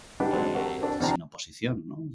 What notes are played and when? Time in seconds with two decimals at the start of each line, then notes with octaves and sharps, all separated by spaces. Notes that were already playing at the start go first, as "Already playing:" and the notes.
0.20 G3 D4 D#4 B4 F#5
0.33 F#3 G#3 C4 D4
0.54 C4 F#4 G4 A4 A#4
0.82 C4 D4 A4
1.00 E2 B2 C4 D4 G5 A#5